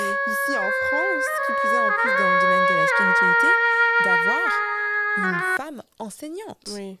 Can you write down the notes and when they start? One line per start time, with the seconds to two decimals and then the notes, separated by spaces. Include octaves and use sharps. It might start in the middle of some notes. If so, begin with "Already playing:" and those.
Already playing: C#5
0.62 C5
1.27 D#5
1.39 C#5
1.89 G#4
1.98 A#4
2.06 C5
2.15 C#5
2.88 C5
2.92 A#4
4.46 G#4
5.23 F#4
5.32 F4
5.41 F#4